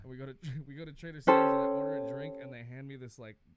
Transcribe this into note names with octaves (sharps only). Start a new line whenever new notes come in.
C#4 G4 A4 C5